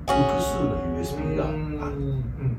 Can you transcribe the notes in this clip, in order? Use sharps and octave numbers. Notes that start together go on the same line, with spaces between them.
C#4 F#4 G#4